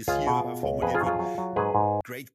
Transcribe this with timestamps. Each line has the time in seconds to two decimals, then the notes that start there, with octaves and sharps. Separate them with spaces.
0.08 C#2 F4 G#4
0.27 B2
0.45 B2
0.63 C#2
0.82 F2 G#4 B4
0.94 F4 G#4
1.01 F#3
1.06 F4 G#4
1.19 F#3
1.38 F#3
1.56 G#2 G#4 B4
1.75 G#2